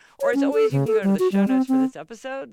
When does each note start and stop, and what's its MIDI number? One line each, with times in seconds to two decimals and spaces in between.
0.21 0.29 73
0.34 0.49 61
0.53 0.66 69
0.72 0.87 49
0.87 0.98 69
1.03 1.15 55
1.19 1.28 66
1.32 1.46 55
1.48 1.62 60
1.69 1.84 60